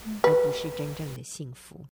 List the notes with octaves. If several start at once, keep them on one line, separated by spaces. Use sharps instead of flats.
B4